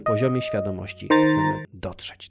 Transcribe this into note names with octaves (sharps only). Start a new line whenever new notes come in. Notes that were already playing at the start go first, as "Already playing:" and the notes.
D#5
D#3 C5 A#5 A6